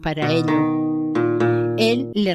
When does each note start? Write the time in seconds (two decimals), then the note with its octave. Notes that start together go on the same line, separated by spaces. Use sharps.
0.22 B2
0.48 D#3
1.15 A#2
1.40 A#2